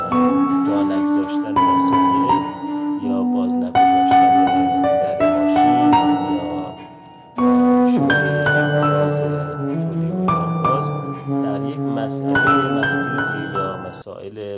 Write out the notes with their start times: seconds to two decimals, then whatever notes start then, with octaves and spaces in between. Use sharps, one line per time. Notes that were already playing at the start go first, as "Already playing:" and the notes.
Already playing: E6
0.11 B3 C#6
0.29 C#4
0.48 C#4
0.66 D4
1.56 C#4 B5
1.93 B5
2.29 D4 A#5
2.65 D4
3.02 B3
3.75 C#4 F#5
4.11 F#5
4.47 F#5
4.84 D5
5.20 D4 E5
5.56 F#5
5.93 A#5
7.37 B3 C#6
7.98 C#3
8.10 D3 G6
8.46 F#6
8.82 E6
9.56 C#3
9.74 E3
9.92 E3
10.10 F#3
10.28 E3 D6
10.64 D3 D6
11.01 C#3
11.25 C#3
11.74 C#3
12.35 F#6
12.47 E6
12.83 G6
13.18 F#6
13.55 E6